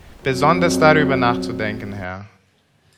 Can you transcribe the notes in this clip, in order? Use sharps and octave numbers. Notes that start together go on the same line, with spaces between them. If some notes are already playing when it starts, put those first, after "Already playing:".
F2 F#3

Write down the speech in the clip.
besonders darüber nachzudenken, Herr.